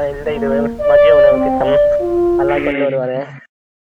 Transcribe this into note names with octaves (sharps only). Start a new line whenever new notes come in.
A#3
D5
C4
D5
F4